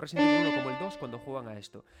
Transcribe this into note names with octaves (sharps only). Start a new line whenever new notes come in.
D4